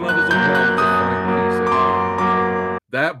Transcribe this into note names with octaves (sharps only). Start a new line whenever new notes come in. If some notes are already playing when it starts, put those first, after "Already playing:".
Already playing: F#2 F#3 A#3
F#6
F#3 A#3 G6
F#6
F#2 D#6
F#3 A#3
D6
F#2 C6
F#3 A#3 D6